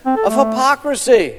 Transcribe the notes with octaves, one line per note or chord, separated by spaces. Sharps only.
C4
A4
A3